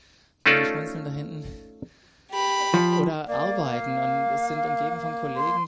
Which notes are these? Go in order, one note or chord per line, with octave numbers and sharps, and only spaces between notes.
A3 C#4 D#4 F4 A4 D5
G4 B5
F3
A#3 D5
F5
C6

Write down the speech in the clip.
manche schmunzeln da hinten, äh, oder arbeiten und es sind umgeben von Kollegen,